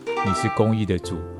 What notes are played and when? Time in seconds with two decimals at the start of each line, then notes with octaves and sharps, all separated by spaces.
0.07 A#4
0.17 G4
0.26 E5
0.36 G4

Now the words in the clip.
你是公义的主，